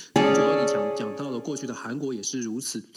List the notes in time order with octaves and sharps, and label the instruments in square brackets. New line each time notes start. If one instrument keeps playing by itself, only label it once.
[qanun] C#4 G#4 A4 D5